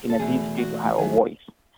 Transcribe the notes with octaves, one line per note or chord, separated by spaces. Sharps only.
A4
E2 B2 A3 G#4
F#4
D#3 F#3 A3 G#4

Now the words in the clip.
You know, these people have a voice.